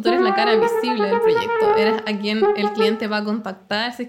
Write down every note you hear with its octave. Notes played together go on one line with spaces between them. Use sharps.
F4
F#4
G4
G#4
A4
A#4
A4
A4
G#4
A#4
A4
A#4
A#4
A4
G#4
A4
G4
G#4
G#4
A4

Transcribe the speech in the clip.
tú eres la cara visible del proyecto. Eres a quien el cliente va a contactar si es